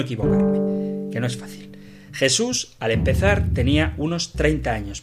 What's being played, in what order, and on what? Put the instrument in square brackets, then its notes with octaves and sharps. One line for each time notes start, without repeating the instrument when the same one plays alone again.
[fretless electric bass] D3 G3
[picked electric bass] D#1 C#2 F#2 E3
B1